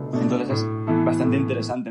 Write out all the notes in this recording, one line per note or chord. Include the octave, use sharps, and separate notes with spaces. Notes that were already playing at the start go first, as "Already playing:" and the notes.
Already playing: C#2 B2 A3 D4
B2 A3 D4
A2
E3 B3 E4 A4
A2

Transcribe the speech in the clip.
Entonces es bastante interesante.